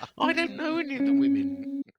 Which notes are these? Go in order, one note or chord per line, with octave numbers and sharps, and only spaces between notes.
C4
C#4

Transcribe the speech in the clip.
I don't know any of the women.